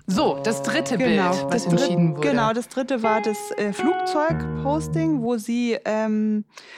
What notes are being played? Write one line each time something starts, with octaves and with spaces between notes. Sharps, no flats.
C#3
C#3
F3
G#4
F#4
D#2